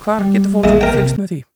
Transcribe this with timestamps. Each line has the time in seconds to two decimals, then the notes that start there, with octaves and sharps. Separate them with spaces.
0.19 G3
0.64 A#1 G#3 E4
0.81 A#4 G5
0.94 C3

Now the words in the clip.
Hvar getur fólk fylgst með því?